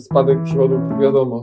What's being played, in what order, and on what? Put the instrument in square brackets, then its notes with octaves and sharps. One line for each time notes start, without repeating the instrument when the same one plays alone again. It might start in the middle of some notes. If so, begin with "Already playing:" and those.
[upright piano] E3
E3
E3
C#4
A3